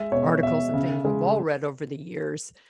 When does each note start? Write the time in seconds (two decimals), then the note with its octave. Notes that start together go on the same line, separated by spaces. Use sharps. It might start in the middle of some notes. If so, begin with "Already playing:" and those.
Already playing: G#3 E5
0.12 B2 C#5
0.43 B2 E5
0.74 C#3
1.05 G#3